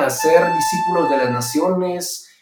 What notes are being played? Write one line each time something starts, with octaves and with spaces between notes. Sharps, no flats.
A5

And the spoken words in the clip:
a ser discípulos de las naciones,